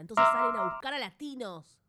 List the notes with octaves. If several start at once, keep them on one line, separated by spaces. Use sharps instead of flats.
E5 A#5 C6 D6 E6 F6